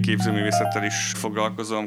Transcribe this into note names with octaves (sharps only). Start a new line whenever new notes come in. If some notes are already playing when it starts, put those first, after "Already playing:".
Already playing: A2 F#3
F#5
F5
E5
D#5 F5
F5 G5